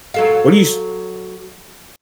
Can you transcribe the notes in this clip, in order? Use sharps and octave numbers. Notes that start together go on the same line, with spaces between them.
F#3 A4 F5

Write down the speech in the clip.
What do you?